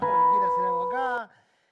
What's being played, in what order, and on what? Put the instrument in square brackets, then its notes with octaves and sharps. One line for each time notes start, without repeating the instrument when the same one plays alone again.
[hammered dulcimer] B4 F5 G#5 A#5